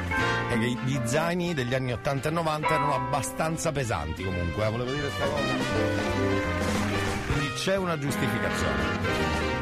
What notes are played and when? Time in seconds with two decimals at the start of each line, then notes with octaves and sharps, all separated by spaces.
0.11 A4 C5 G#5
0.53 A3
0.94 D5 E5 C6
2.63 C4 C#5 B5 C#6
5.22 B4 C#5 A#5
5.38 E4
5.75 A2 A4 C5
6.16 C4 G4
8.07 F2 G#3 B3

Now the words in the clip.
È che gli zaini degli anni 80 e 90 erano abbastanza pesanti comunque, eh, volevo dire questa cosa. Quindi c'è una giustificazione.